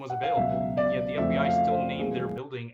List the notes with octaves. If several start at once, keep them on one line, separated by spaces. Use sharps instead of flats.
F#5
F5
C#2 B2 F#3 E5
D5
F2 C#3 F3 A3 E5
F5
C5
C2 C3 E3 G3 A#3 G#4